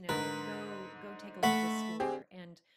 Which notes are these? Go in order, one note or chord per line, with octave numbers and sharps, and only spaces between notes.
G#2 D3 A#4 B4
A3 F#5 B5
C4 G4 G#4